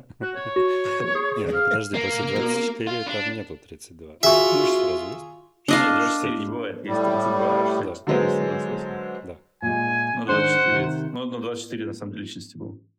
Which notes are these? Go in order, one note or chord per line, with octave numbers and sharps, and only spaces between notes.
F#4
C#5
F#4
G#4
F5
A#3
F4
D4
F4 F#4 G#4 E5 C#6
D4 D#5 F5
A2 G3
D3 F#3 G#3 B4 C5
A#2 G#3 G#5
D#3 G#3 D4 C5 F#5
C3 D#3